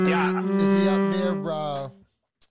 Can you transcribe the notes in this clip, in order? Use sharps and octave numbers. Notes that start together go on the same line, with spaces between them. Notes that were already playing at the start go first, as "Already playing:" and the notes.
Already playing: F#3
G3